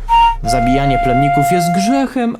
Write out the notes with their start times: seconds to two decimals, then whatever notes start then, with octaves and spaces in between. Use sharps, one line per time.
0.09 A#5
0.45 F5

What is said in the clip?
Zabijanie plemników jest grzechem,